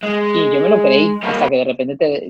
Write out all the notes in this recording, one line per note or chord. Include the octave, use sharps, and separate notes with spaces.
G#3
G3 A#3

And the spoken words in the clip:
Y yo me lo creí, hasta que de repente te...